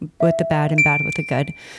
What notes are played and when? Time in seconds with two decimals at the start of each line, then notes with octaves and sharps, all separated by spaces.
0.20 E5
0.78 D7